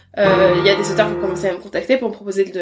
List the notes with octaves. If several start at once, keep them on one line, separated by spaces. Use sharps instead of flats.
D#2 F3 A#4 D6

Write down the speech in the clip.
il y a des auteurs qui ont commencé à me contacter pour me proposer de